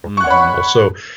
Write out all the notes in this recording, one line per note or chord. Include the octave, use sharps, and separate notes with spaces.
C#5 F#5 B5 C#6 F#6